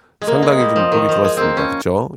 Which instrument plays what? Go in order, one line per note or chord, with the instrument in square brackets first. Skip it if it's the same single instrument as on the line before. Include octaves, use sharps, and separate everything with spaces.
[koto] G#3
[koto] A#3 [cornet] D#5
[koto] G#3
G3
F3
D#3
F3
G#3
A#3 C4
C#4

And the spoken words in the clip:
상당히 좀 보기 좋았습니다. 그쵸?